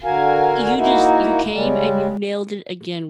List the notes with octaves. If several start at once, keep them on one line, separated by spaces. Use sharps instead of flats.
D3 F#4 A#4 F5 G#5
A#3 D#4 E4 F#4
C#3 G3 G#3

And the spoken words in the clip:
you just you came and you nailed it again.